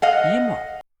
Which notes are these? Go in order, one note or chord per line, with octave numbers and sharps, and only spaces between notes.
D#5 F5 F#5